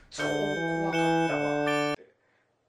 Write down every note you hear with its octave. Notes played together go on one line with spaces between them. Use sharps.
D3 G6 C#7 G7
E3
E3 F#6 C#7 E7 G7
D3
D6 A6 D7 G7